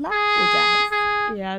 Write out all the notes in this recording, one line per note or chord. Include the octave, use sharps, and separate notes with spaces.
G#4
G#4